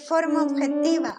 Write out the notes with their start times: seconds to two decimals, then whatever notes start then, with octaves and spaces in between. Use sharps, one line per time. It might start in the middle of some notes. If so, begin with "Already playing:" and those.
0.25 D4
0.47 C#4
0.71 D4
0.86 E4